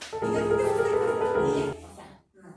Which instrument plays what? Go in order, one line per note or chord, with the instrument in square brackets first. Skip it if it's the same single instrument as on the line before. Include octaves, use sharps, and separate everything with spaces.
[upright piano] A4
A2 F3 G#4 A#4
G#4 A#4
G#4 A#4
G4 A4
G#4 A#4
A4 B4
G#4 A#4
A4 B4
D2 C#3 E3 G#4 A#4